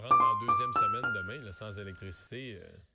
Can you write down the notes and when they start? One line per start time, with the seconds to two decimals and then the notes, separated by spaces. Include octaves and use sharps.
0.11 D6
0.20 C6
0.48 D6
0.76 E6
1.04 F6